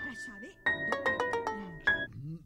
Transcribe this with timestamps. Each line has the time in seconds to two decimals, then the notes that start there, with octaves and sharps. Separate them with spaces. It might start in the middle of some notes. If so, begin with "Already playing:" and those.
Already playing: A6
0.66 A#6
0.92 C#5
1.06 C5 A#6
1.20 B4
1.33 A#4
1.47 A4
1.87 G#6